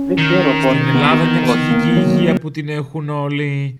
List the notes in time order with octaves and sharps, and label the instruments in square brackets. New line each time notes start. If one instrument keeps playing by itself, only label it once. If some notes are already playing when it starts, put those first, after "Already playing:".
Already playing: [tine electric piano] C#4
[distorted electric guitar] D#3
[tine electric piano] B3
A#3
F#3